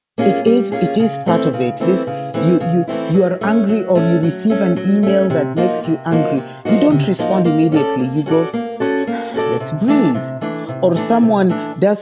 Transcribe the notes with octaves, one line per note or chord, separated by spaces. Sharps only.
A#3 C#4 F4 G#4
G3
A#3 C#4 F4 G#4
C#3
E3 A3 C4 E4
C#3
E3 A3 C4 E4
C#3
E3 A3 C4 E4
C#3
E3 A3 C4 E4
F#3
A3 C#4
F#3
A3 C#4
F#3
A3 C#4
F#3
A3 C#4
C3
F3 A#3 D#4 F#4
C3
F3 A#3 D#4 F#4
C3
F3 A#3 D#4 F#4
C3
F3 A#3 D#4 F#4
A#3
C#4 F#4 A4 D5
A#3
C#4 F#4 A4 D5
A#3
C#4 F#4 A4 D5
A#3
C#4 F#4 A4 D5
C3
E3 A3 D4
C3
E3 A3 D4
C3
E3 A3 D4
C3
E3 A3 D4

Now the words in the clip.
It is, it is part of it. This, you, you, you are angry or you receive an email that makes you angry. You don't mm-hmm. respond immediately. You go, let's breathe. Or someone does